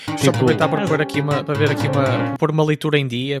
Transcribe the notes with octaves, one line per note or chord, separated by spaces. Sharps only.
D#3 D4
C#3
A#2
B2
C3 C#4
C3
C#3
D3
A2
A#2 D4
A#2 C#4
C4
A#2
C#4
A#2
D4
C#4